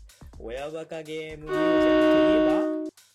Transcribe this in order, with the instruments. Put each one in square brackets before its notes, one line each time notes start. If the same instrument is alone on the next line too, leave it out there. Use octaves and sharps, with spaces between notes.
[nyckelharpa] D#4 F#4